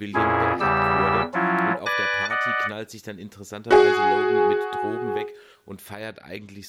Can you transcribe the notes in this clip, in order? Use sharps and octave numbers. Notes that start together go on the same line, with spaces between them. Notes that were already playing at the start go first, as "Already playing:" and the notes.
F2 A#2 C#4 E4 G#4
E2 C#3 G3 G4 E6
F3 F#3 C#4 E4 F4
B4 D5 G#5 D6 F#6 A#6
D5 D#5 F#5
F#4 G#4